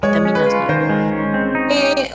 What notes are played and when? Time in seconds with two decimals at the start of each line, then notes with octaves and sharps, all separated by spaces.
0.03 G#3 C#5
0.25 C#4
0.35 B4
0.47 F4
0.69 D#3 C5
0.90 G#3
1.12 C#4
1.34 C4
1.55 D#4
1.76 G4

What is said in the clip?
vitaminas, ¿no? Eh,